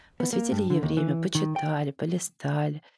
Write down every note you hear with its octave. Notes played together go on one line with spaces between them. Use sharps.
B3
A#3
G2
D3
D#2
E3
D#3
G5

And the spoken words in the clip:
посвятили ей время, почитали, полистали–